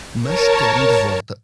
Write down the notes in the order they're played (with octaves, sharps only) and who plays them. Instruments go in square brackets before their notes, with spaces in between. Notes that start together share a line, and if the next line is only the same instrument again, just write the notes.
[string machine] A#4 C#5 A5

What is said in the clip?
mas querem de volta